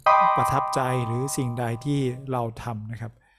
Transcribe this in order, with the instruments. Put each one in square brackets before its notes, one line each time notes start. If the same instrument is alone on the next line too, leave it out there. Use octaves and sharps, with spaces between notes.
[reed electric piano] D#5 G5 B5 C6 D6 D#6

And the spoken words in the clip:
ประทับใจหรือสิ่งใดที่เราทำนะครับ